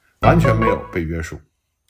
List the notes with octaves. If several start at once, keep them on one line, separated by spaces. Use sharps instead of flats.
A1 A2 E3 E5
C#5
C#5
B4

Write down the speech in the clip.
完全没有被约束。